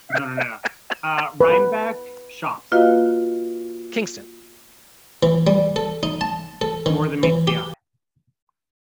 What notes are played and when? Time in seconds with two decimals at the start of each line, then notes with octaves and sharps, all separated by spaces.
1.40 B4
2.72 A#3 F4 F#4 B4 D#5 F5
5.23 E3
5.47 G3
5.76 A4
6.03 D#4
6.21 A5
6.61 A4
6.86 D#3
7.23 E3
7.47 G4